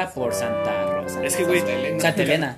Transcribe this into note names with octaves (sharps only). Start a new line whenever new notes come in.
G2 E3 D5
F#2 D3
C5
G2 E3 C5
A2 E3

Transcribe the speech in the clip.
era por Santa Rosa. Es ¿no? que, güey, Santa Elena. Santa Elena.